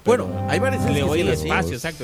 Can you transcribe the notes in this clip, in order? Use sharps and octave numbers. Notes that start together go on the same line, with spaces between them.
G2 C4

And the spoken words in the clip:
pero Bueno, hay varias series Le doy espacio, exacto.